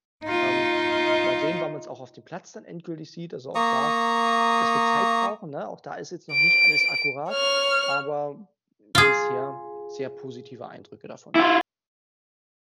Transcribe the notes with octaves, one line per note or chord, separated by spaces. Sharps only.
D#4 F4
A#3 A#5 C#6 D#6
D7
C#5 F6
F4 G#4
E4 F4